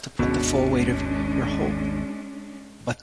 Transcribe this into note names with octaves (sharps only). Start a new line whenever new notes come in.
G#1 D#2 B2 G#3 C#4 D4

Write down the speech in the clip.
to put the full weight of your hope but